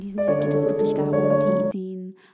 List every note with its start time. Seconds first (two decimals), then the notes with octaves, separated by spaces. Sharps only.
0.18 D5
0.28 D3 C#5
0.40 C#5
0.46 D3
0.54 A4
0.62 D3 G#4
0.79 G#3 A4
0.96 D3
1.13 G#3 C#5
1.23 D5
1.30 A3 C#5
1.48 F#3